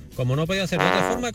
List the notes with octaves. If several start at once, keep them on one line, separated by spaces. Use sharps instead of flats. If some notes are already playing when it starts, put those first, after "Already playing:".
F#2